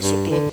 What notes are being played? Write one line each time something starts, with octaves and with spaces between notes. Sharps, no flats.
G2
D3